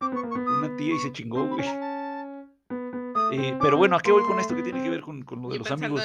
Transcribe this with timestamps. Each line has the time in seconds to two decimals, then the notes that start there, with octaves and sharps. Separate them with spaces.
0.01 C4 D6
0.12 B3
0.16 C#6
0.23 A#3
0.31 C#6
0.35 B3
0.46 D#6
0.91 C#6
1.35 C4 C6
1.51 B5
1.59 C#4
1.66 A#5
1.81 A5
2.70 B3
2.93 B3
3.15 A3 D#6
3.37 C4
3.60 C#4 D6
3.75 C4
4.05 A#3 C6
4.27 A3
4.49 B3
4.72 C4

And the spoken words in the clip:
Una tía y se chingó, güey. Eh, pero bueno, ¿a qué voy con esto? ¿Qué tiene que ver con, con lo de los amigos?